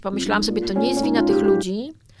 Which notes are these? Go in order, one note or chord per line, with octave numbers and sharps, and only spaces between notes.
F2
G2
G#2
A#2
A#2 C#4
C#4
G#2 D#4
F4
G4
G4